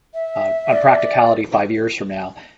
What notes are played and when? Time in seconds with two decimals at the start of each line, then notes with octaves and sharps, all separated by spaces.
0.14 E5
0.68 D5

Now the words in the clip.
uh, on practicality five years from now.